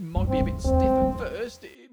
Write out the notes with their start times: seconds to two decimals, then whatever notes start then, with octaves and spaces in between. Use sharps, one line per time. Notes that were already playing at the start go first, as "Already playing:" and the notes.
0.16 G2
0.28 C4
0.40 E2
0.65 E2 C4
0.84 E2
1.02 E2